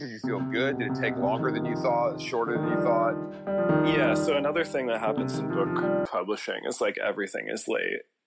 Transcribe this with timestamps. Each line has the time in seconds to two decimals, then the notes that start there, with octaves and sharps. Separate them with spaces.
0.23 C3
0.40 C3
0.56 C3
0.72 B2
0.89 C3
1.05 B2
1.15 B2
1.22 C3
1.39 D#3
1.55 F3
1.65 D#3
1.74 F3
2.46 D3
2.55 D#3
2.63 F3
2.70 G3
3.47 G3
3.58 F3
3.69 D#3
3.85 F3
4.02 G3
5.07 D3
5.17 C3
5.34 D#3
5.50 F3
5.66 F3
5.82 G3